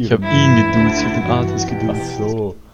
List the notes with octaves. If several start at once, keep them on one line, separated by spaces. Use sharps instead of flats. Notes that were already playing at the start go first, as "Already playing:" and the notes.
G2 E3 E4
D2 D3
G2 E3 F#4
E2 B2 G4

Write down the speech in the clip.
Ich habe ihn geduzt, ich habe den Artist Ach geduzt. so,